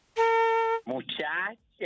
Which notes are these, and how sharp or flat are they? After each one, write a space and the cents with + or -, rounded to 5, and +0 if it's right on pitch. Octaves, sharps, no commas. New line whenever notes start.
A#4 -45